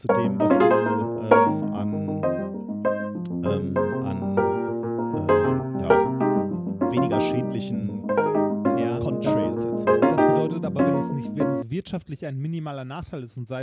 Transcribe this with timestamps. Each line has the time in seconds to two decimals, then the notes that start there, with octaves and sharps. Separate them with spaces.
0.09 G2 A#4 C#5
0.24 G2
0.40 G3 D#4
0.50 C#4 F4
0.55 A#3
0.60 F4 G#4
0.70 A#3 G#4 C5
0.86 A#3
1.01 A#2
1.16 A#3
1.31 A#3 A#4 C#5
1.47 D#3
1.62 G#2
1.77 G#2
1.92 D#3
2.08 D#3
2.23 F2 C5 D#5
2.39 G3
2.54 A#3
2.69 G#2
2.84 G#2 C5 D#5
3.00 G#2
3.15 F3
3.30 F2
3.46 C#3 G#4 C5
3.60 F2
3.76 A#3 G#4 C5
3.92 C3
4.07 A#3
4.22 G3
4.37 A#2 G4 A#4
4.53 A#2
4.68 A#2
4.83 A#2
4.98 A#3
5.13 D#3
5.29 A#3 G#4 C5
5.44 C3
5.59 C3
5.75 G3
5.90 A#3 G4 A#4
6.05 C3
6.20 G#3 D#4 G4
6.36 G2
6.51 F3
6.67 G2
6.81 A#3 C#4 F4
6.97 F3 C#4 F4
7.12 A#3 D#4 G4
7.27 C3
7.43 G3
7.58 G3
7.73 G2
7.89 A#3
8.04 G#2
8.09 C5
8.17 D#3 A#4
8.26 G#4
8.34 G#2 D#4 G4
8.50 G#2
8.65 A#2 C#4 F4
8.80 A#2
8.96 A#2
9.11 G#3
9.26 G#3 D#4
9.42 A#2
9.56 A#2
9.72 G#3
9.87 A#2 G#4 C5
10.02 A#3 C#4 F4
10.17 A#2 D#4 G4
10.33 A#3
10.48 F3
10.63 G2
10.79 F3 C#4 F4
10.94 A#3
11.10 A#3
11.25 G#2
11.40 A#3 C#4 F4